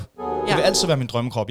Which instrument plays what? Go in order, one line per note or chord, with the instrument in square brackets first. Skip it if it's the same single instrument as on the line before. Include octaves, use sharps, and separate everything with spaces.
[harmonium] D#2 F#3 B3 G#4 A4 G#5